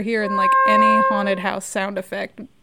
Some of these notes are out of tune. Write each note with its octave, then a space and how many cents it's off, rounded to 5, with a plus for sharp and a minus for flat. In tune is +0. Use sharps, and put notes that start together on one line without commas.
C5 +30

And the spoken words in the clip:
hear in like any haunted house sound effect